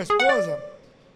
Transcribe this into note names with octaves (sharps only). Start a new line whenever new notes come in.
G#4
F#5
D5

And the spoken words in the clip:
a esposa.